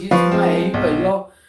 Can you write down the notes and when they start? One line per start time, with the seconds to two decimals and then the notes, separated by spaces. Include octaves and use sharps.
0.11 F3 B4 F5 C#6
0.31 G#3 C4
0.74 B1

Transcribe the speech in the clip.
diz que não é rico aí, ó.